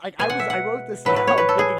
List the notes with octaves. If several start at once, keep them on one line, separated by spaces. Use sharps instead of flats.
B2 G#3 G#5
F#5
E5
F#5
A2 F#3 A3 B4
B4
C#5
B4
A4
G#4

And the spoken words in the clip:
Like I was, I wrote this down thinking